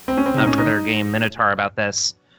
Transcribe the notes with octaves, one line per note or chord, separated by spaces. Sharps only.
C4
C#4
C4
D#4
C#4
D#4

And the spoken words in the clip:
uh, for Mhm. their game Minotaur about this